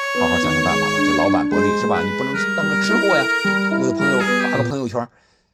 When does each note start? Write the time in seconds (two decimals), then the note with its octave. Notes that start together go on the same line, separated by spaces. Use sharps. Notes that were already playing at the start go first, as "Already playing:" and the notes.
Already playing: C#5
0.15 B3
0.43 D#3
0.70 G#3
0.97 D4
1.25 D4
1.52 G#3 C5
1.80 G#3
1.93 B4
2.07 G#3
2.34 G3 A#4
2.62 G3
2.89 E4
3.17 A4
3.44 G3
3.71 E4
3.99 G3 A#4
4.20 G#4
4.26 B3
4.41 G4
4.54 A#2